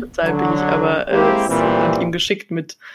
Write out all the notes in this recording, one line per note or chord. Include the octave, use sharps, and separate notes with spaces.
D3 F#3
G#3 A#3 C4 E4 G4
A#2 E3 G3 C4